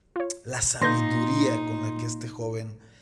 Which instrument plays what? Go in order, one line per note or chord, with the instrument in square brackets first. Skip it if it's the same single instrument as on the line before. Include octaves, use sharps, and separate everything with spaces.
[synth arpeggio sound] F4 C#5
[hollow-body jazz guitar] A#2 [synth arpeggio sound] D3 B4 G6 [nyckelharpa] D#4 [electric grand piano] C6 A#6